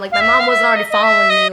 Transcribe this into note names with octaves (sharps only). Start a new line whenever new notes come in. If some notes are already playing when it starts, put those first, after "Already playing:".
F5
E5
F5
E5
D#5
D#5
E5
D#5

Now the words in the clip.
Like my mom wasn't already following me.